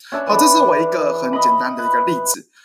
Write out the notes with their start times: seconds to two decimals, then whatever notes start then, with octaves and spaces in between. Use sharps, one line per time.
0.12 C#4 D4 E5
0.27 E3 D4
1.33 D#5 B5
1.78 B4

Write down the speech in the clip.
好，这是我一个很简单的一个例子。